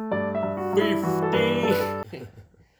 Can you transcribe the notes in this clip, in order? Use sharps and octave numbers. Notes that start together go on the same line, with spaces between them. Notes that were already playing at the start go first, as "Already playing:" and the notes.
Already playing: A3
G2 D5
E5
G2
F#4
G2
E4
E3 F#4
A4
G2 B4
G2 A4
B4
A4